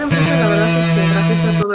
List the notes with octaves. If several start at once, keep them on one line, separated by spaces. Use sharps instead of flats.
E3
D#3
E3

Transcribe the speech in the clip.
en Brisbane, la verdad es que gracias a todo